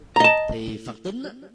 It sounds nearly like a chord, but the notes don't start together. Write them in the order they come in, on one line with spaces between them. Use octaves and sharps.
A#5 D#5 A5